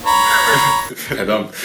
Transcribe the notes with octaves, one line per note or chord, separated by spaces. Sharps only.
C#5 A#5 B5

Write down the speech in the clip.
Mann. Verdammt.